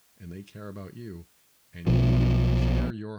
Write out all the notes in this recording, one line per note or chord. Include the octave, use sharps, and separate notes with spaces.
B1 B2 F3